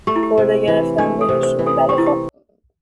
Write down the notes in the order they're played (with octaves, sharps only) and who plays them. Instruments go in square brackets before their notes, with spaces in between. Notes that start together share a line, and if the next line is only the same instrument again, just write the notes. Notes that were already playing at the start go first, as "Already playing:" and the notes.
[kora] A3 [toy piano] G4
[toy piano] E4
G4
[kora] C3
E3
[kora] A3 [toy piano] D4
[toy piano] A4
[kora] C3
[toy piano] C5
[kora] E3
[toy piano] A4
[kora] C4 [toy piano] G4
[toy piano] E4
G4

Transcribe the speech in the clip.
خورده گرفتم بهشون ولی خب